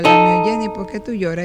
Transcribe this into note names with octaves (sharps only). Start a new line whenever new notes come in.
D#4 A4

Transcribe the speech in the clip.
la mía Jenny ¿por qué tú lloras?